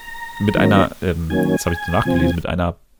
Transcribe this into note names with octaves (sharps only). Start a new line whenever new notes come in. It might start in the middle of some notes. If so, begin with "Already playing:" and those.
Already playing: A#5
D#3 F#3 A#3 C#4
D#3 F#3 A#3 C#4 G#5
C3 F3 C4